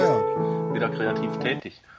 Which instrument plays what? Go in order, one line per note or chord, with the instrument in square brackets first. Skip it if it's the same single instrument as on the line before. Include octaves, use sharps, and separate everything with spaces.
[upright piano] C#3 [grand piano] A4 B4
[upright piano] E3 A3
C#3
E3 A3
D3